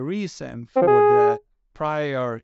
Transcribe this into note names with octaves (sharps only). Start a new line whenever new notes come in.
C4
F3
G#4